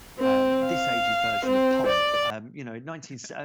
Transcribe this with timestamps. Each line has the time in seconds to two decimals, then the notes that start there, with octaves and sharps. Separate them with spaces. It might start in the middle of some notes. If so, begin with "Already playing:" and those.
0.19 C4
0.67 F5
1.45 C4
1.87 D5